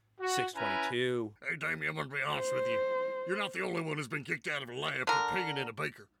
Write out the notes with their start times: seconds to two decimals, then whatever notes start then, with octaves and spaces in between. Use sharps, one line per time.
0.21 F#4
0.56 C#4 E4 B4 G#5 A#5
2.35 C5
5.07 D3 A#4